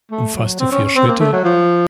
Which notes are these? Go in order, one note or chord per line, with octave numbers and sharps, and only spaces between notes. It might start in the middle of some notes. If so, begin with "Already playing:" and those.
A3
F#3
C4
C#4
C4
A#3
A3
F#3
F3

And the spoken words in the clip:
umfasste vier Schritte,